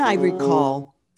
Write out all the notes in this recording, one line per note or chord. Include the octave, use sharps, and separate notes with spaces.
A#2
C#3
F#3
C#3